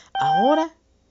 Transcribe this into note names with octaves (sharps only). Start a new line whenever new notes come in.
G5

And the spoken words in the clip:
ahora,